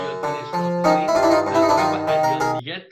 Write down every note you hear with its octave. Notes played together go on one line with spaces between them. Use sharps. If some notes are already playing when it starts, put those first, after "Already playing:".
Already playing: F#2
D3
F3
D#3 C#4 D#4
E4
G2 F4
D4 E4
D#4 F4
G2
E4
D#4
D4 E4
D#3 D#4 F4
D#3
A#4
G#4 A#4